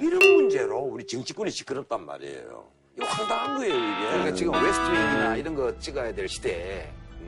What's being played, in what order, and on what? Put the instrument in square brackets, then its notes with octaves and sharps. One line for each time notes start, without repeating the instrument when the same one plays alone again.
[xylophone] G4 F7
[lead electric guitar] G#4
A#3 A4
[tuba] F#2
[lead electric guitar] B3 [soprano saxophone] E4 [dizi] D6
[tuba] A2 [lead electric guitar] D3 C#4 [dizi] G#6